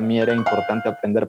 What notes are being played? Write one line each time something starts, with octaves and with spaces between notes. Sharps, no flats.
G6
F#6
C#6
F5